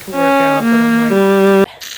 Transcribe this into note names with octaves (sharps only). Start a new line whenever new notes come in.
C#4
A#3
G3